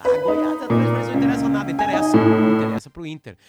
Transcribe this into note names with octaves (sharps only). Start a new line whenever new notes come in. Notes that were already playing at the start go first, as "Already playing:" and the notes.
B4
D#4
A#2
C#2
G#5
D#4
A2